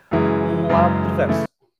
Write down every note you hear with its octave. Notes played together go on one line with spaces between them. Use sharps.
F#2 C#3 E3 G#3
F#2 C#3 E3 G#3
C#3 E3 A3 E4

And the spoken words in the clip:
um lado perverso,